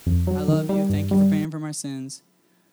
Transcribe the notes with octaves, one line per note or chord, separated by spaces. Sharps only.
F2
F#3
D#3
G3
G2
G3